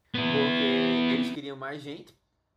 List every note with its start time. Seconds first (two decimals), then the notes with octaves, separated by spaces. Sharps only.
0.15 B3 E4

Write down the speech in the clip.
Uhum. Porque eles queriam mais gente,